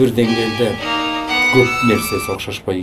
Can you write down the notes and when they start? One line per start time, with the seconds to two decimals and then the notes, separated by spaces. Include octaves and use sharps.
0.22 G4 G#5
0.77 A#3 D#4
1.27 B3 F#5
1.64 E6
1.94 D6